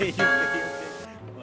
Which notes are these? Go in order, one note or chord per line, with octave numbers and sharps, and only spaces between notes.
F2 G#4 C#5 F5